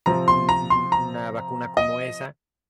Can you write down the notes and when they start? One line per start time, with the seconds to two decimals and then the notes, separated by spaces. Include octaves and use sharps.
0.06 C3 F3 C4 A#5
0.28 C6
0.49 A#5
0.70 C6
0.92 A#5
1.77 D#5